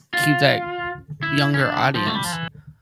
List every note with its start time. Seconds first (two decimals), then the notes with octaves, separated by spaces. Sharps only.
0.14 F4
1.23 E4
1.54 C#4
1.59 D4
1.95 F3
2.07 A3
2.15 G3
2.24 F3
2.32 E3